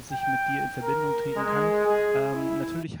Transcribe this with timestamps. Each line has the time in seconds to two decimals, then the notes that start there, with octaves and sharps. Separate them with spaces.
0.11 G5
0.81 A#4
1.35 G#3
1.84 G#4
2.34 E4